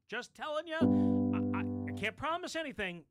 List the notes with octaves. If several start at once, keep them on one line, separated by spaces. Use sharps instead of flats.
G2 B3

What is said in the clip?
Just telling you. I, I, I can't promise anything.